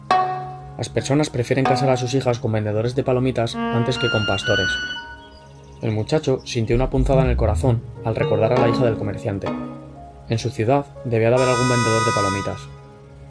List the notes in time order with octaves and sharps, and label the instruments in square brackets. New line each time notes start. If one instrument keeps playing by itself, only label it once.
[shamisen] F#4
B3
[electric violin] A#3
F6
F#6
[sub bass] D1
G1
D#3
B1
E2
A#2
[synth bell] D3 A#4
[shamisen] A3 C#4 B4
B3 D#4
[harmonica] B4 D#6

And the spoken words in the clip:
Las personas prefieren casar a sus hijas con vendedores de palomitas antes que con pastores. El muchacho sintió una punzada en el corazón al recordar a la hija del comerciante. En su ciudad debía de haber algún vendedor de palomitas.